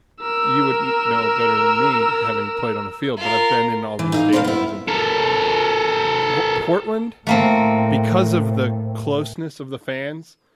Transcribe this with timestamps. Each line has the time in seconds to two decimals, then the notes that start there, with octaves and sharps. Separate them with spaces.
0.21 A#4 E6
3.17 F4 A#4
3.99 E3
4.12 D#4 E5 F5
4.33 B2 C4 D4 G#4 A4 F5
4.44 B3 E4
4.88 A4 A#4
7.27 A2 A3 A#3 C4